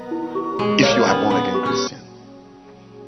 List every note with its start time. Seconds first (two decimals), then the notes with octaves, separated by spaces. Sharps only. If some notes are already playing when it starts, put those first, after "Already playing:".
Already playing: B3
0.11 E4
0.35 G4
0.59 G#3 G4
0.83 A#3 C#5
1.06 B3 C#4
1.31 B3 G#5
1.54 G4
1.66 C#4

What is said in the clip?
if you are born again Christian.